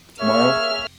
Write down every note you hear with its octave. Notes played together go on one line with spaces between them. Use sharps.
A#3 G#4 C#5 E5 F6